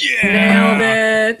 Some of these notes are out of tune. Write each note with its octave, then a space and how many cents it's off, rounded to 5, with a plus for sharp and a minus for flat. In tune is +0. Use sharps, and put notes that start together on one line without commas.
G3 +20